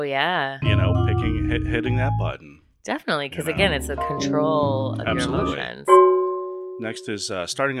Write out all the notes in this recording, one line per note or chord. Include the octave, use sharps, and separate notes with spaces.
F2 A2 D3 C4 E4 D#5
F4 F#5 D6
F1 B1 D#4
A1 G#5
D2 C3
A#4 D#5 F5 C6
C#3 G3 D4
A2 C3 D#3 D4 G4
B1 E2 C#3 F4 D#6
D2 C3 C#4 D#5 D6 D#6
F#4 B4 C#5 G#5 C6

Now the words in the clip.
yeah. you know, picking hit, hitting that button. Definitely. Because You again, it's the control of Absolutely. your emotions. Next is uh, starting